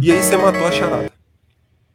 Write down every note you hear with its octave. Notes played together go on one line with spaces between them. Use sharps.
F#2 D#3 A3 D#4 C#5 E5
C#5
C5 D#5
C#5 E5
D#2 C#3 G#3 D#4